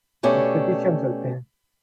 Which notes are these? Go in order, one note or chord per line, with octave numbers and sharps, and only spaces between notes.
B2 A3 C#4 D4 G4